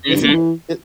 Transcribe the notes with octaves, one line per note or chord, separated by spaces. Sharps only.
D#3
G2
B2
D3
E3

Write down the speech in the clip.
Mm-hmm.